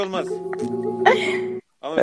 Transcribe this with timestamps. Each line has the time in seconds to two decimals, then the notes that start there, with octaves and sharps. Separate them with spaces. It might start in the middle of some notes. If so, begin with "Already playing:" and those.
0.17 F3 F#4
0.30 G#4
0.44 F#4
0.58 A#2 G#4
0.71 F#4
0.85 G#4
0.99 F#4
1.06 G#3
1.13 G#4
1.26 F#4